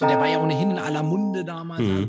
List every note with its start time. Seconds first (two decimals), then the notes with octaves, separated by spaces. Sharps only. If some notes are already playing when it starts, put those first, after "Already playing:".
0.02 C4 A4 D#5 G5 A#5